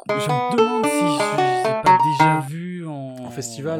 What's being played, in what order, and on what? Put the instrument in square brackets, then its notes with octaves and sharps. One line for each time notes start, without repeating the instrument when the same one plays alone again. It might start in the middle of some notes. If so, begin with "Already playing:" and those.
[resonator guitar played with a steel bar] G#3
B3
A4
D4
G#3
F#4
A3
F#3
A#5
D#3